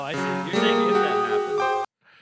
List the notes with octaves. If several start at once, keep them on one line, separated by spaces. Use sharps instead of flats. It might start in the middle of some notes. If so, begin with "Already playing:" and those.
C#3 F#3
G3 A3 A#3 G#4
F#4 G4
C5 G5 D6